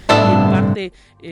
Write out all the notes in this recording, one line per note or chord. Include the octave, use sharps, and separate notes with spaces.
A2 B3 D4 A4 E5
G2
C3
D3